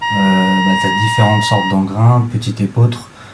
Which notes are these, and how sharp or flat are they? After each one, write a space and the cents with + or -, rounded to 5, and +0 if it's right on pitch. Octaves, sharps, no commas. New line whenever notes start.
A#5 +25